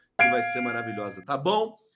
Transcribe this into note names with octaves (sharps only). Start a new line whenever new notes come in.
F5 G#6 C7 D7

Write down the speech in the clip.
que vai ser maravilhosa, tá bom?